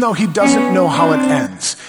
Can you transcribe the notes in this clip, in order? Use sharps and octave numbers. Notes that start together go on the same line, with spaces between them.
B3 C#4
C4 D4